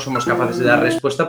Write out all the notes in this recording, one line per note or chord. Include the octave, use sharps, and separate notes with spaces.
E6
F3
F3
D3
E4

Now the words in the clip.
somos capaces de dar respuesta